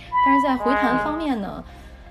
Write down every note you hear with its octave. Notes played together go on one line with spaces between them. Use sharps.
B5
G#3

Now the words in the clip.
但是在回弹方面呢，